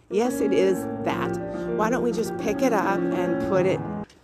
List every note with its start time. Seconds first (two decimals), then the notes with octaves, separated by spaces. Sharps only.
0.11 A#3
0.25 C#4
0.40 C#4
0.54 A#3
0.68 A2
0.82 A#3
0.96 A#3
1.11 F3
1.25 G4
1.39 D4
1.54 F3
1.68 A#3
1.83 F3
1.97 A#3
2.11 F3
2.26 G4
2.40 C#4
2.55 F3
2.68 A2
2.83 F3
2.97 C#4
3.12 C#4
3.26 A2
3.40 A2
3.55 E2
3.69 E2
3.83 G#3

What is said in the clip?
Yes, it is that. Why don't we just pick it up and put it